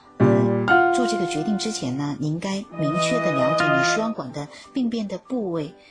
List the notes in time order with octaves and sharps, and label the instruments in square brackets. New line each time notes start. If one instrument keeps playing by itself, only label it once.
[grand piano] A#2 G3
F4 F#5 F6
[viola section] E3 D#5
[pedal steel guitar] F4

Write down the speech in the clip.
嗯，做这个决定之前呢，你应该明确的了解你输卵管的病变的部位